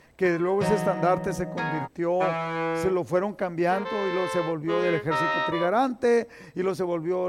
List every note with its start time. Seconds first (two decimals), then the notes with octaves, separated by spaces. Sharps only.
0.25 C5
0.60 E3 F#3 D#4
1.57 B3 G#4 A#4 C#5 G#5
2.20 E3
3.70 G#3 A#3
3.85 A4 C5
4.69 G#3 G#4
5.11 D#5 A#5 E6
5.52 B4 D5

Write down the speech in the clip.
que luego ese estandarte se convirtió, se lo fueron cambiando y luego se volvió del ejército trigarante y luego se volvió